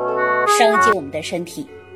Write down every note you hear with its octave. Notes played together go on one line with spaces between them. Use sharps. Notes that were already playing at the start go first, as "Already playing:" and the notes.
Already playing: B2 A3 C#4
F#4
G#4
F#3 C#4 F#4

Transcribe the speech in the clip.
伤及我们的身体。